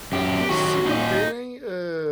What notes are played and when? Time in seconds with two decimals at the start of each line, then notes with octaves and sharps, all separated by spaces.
0.12 F#2 G4
0.49 D#3 F#3 A3 F#4
0.85 A#2 D#4